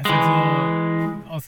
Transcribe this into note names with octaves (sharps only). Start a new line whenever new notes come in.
E3 G#3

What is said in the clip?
ist halt so, aus